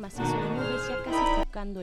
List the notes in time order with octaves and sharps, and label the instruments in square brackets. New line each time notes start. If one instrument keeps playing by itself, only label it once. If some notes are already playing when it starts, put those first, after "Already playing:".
[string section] B2 D#3 A#3 D4 D#4 F#4
A1 G#4 C5 F6
D#4 E4 A#4 D5 G5 B5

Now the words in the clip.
macizo de nubes ya casi tocando